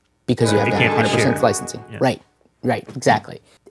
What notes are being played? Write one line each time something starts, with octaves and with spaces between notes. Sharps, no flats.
F#2 D3 G#3 B4
A4
G#4
F#4